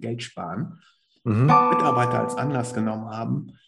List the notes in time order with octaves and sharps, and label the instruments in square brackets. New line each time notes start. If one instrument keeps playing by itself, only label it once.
[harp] B3 A5 D6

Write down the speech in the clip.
Geld sparen. Mhm. Mitarbeiter als Anlass genommen haben,